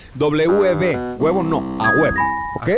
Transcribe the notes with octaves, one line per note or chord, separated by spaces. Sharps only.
G2
B2
C2
D#6 G#6
G#5 B5 A#6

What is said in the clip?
WB, huevo no, a web. ¿Ok?